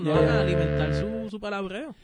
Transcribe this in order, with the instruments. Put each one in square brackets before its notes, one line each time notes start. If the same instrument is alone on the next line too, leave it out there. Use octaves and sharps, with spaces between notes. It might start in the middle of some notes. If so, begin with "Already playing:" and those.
[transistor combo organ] D2 [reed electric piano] A4 C5 E5